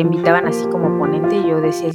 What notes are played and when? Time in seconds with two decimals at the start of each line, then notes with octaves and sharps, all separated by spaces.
0.04 F3
0.24 G4
0.43 A#3
0.64 G4
0.84 F3
1.04 G4
1.24 F4
1.44 F4
1.63 F4